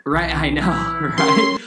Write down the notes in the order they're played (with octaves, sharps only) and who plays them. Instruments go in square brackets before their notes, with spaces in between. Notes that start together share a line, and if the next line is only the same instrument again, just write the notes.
[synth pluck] B1 C3 [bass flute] E3
[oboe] E4 [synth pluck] F6
[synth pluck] C#4 G4 A#4 [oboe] C#5 [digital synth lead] C6